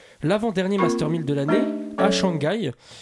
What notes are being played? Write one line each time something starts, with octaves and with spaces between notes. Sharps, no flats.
A#3 C4 F4 A#4 B5 C#6
A3 D4 D#4 G4 B4 D#5
F#3 C#4 A4 C#5 D5 E5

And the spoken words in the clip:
l'avant-dernier Master 1000 de l'année à Shanghai.